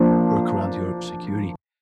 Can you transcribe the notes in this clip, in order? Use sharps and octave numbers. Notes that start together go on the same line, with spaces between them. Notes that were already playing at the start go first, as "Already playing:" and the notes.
Already playing: F3 A#3 D4